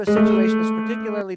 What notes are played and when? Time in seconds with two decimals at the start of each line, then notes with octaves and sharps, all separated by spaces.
0.07 G#3
0.17 A3